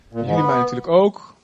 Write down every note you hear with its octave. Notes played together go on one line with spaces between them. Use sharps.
A#2
G#2
B3